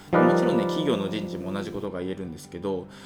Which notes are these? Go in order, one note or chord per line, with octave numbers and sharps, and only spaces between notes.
F3 G3 D#4 A#4 B4 D5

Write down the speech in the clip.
まあ、もちろんね企業の人事も同じことが言えるんですけど